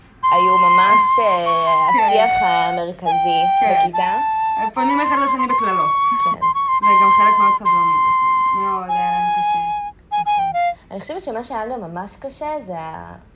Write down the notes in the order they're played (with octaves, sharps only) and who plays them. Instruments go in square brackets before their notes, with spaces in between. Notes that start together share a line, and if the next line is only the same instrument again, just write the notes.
[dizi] C6
C#6
C6
B5
A5
G5
F#5
G#5
G5
A5
A#5
B5
C6
C#6
C6
C6
C6
C#6
C6
C#6
C6
C6
C6
G#5
G#5
G#5
G5
F5